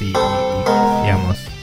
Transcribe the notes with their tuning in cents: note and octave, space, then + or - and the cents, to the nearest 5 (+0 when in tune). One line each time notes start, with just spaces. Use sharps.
G3 +0 C4 -25 A4 +0
G#3 +0 B3 +0 A#4 +0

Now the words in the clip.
y, digamos,